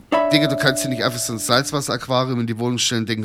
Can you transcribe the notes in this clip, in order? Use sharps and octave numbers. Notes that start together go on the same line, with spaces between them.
D4 C#5 E5 B5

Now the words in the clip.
Digga, du kannst ja nicht einfach so ein Salzwasseraquarium in die Wohnung stellen und denken,